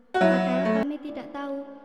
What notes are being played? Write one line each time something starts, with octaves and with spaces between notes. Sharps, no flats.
F#4
F#3 E4
A3